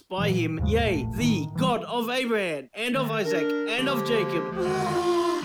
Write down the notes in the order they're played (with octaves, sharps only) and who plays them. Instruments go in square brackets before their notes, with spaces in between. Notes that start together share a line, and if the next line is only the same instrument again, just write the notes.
[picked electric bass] A#2 E3 F#3
D#2 G#2 C#3 G#3
E1 A#1 A2
A2 D#3
E3 G3
[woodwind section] D#3 A3
D4 A#4
D3 F3 G#3 A#3 G4
D2 F3
F2 D3 D#3 G#3
F4